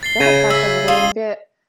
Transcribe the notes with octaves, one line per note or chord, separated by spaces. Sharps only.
A6 C7 G7
C#3 C#6 G#6 D#7
E5 E6 B6
F4 D#6 D#7 G7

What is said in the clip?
ja tak patrzę w ogóle i mówię,